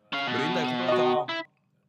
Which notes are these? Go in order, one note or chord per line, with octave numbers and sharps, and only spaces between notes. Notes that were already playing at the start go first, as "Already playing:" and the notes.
C#4 F5
B2
F#4 D#5
E4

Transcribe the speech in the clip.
Brinda, es completo hasta abajo.